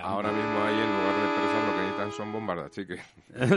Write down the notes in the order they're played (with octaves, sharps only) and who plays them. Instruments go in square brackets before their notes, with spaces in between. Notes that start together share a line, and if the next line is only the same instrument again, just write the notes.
[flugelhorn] D4 [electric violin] E4 G#4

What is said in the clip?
Ahora mismo ahí en lugar de presas lo que necesitan son achique.